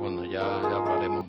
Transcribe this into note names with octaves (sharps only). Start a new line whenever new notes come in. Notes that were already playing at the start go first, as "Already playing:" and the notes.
Already playing: F3 G#3 C4
F3 G#3 A#3 D#4 A#4
G#3 G#4
G#3 G#4